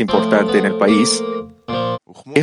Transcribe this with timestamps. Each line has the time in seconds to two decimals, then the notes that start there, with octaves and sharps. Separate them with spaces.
0.08 A2 F3 C4
0.48 B3
0.88 A#3
1.69 A#2 F3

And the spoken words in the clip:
importante en el país? ¿Qué